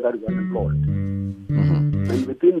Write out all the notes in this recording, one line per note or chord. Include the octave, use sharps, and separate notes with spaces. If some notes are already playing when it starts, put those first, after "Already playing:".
F#3
D2
G2
D3
G2